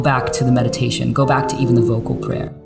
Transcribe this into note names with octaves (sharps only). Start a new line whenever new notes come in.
F#4 A#4 B4 D#5 F5
B1 B2 D#3 A3 C#4 C5
E3
A1 C3 F#4 G#4 D#5 A5
E3 F3 G#3 F4
G#1